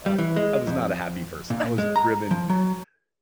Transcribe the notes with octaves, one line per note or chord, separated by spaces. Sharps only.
G3
E3
G#3
F2
A#2
G#3
A#5
F3
F#3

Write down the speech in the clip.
Uh, I was not a happy person. I was driven